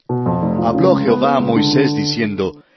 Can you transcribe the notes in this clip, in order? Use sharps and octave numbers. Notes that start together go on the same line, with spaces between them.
B2
F2
F1
F3
C#3
C#2
B3
B3
C#2
D3
D3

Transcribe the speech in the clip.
Habló Jehová a Moisés diciendo,